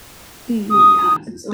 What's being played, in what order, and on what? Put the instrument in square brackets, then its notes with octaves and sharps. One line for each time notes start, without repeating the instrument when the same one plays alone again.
[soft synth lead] D#6